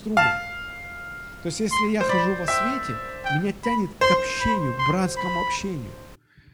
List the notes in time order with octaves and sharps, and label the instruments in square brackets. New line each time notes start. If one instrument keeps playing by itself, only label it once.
[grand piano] F5 [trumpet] A5
[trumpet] C6
[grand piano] C5
[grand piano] D5 [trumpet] B5
[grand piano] E5 [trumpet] G5
[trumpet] G5
B5
[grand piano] C5 [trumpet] C6
[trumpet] B5
C6
B5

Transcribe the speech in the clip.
другом. То есть, если я хожу во свете, меня тянет к общению, к братскому общению.